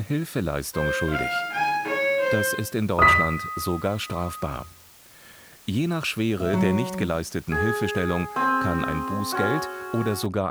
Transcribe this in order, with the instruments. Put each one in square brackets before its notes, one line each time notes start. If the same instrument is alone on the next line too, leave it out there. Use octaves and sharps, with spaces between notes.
[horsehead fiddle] C5
F5
G#5
C#5
C5
[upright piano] D#6 B6
[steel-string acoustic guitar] E5
F#3
[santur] G#4
C4 G#5 E6
C#4 F#4